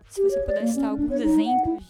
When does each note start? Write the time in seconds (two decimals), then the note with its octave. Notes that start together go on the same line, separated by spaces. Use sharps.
0.17 G4
0.31 C#5
0.47 D5
0.62 A#3
0.75 C#4
0.97 D4
1.10 C#5
1.22 D#4
1.46 F#5
1.65 E4